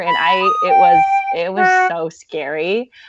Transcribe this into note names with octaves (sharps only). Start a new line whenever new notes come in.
B5
D#6
G5
F#4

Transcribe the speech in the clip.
And I, it was, it was so scary,